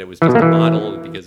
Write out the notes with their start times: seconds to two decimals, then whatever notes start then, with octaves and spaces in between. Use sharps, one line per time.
0.22 E3
0.28 B2
0.35 A#3
0.42 E3